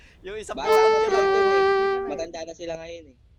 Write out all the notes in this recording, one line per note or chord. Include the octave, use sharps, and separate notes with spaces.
A4
G4